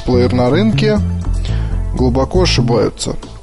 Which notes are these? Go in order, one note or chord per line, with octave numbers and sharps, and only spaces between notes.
F#2
A#2
C#3
F2
F1
A1
F1
C#2
A1
C3